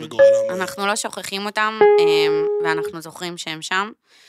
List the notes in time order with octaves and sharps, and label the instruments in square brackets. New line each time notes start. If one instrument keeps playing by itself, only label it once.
[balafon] C#5
[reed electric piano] G#4